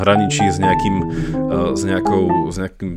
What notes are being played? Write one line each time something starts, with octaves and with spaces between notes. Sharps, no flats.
D3
F#5
D3
G5
D3
E2 A5
E2
E2
D#3
C4
G3
E4
E4
G#3 G#5
E3
A5